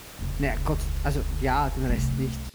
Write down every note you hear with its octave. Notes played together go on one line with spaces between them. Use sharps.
E1 C#2
C2 A3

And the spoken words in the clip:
Naja, Gott, also ja, den Rest nicht.